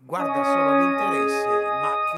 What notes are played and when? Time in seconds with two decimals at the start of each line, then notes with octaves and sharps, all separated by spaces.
0.19 C#4 D#5 D#6
1.00 G#4